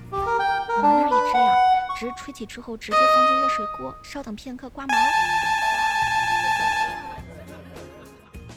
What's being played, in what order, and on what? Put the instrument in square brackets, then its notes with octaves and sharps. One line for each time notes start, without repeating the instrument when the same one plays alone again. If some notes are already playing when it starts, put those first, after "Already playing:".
[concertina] G4
A#4
G5
A#4
D4
B4
F#5
C#6
[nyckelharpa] D#5
[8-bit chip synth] G#5 A5